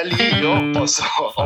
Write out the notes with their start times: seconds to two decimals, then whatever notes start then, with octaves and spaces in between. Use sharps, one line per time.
0.20 A#3
0.31 G3
0.42 D3